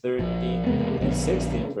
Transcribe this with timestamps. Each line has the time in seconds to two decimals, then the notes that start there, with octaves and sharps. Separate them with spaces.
0.19 A#1 F3
0.67 E2 G#3 A#3 B3
1.01 A#1 D3 B3 C#4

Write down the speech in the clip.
13 and 16, for